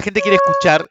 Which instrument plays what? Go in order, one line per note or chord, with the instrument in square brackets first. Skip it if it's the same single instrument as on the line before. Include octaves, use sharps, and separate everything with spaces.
[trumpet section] C#5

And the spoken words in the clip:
gente quiere escuchar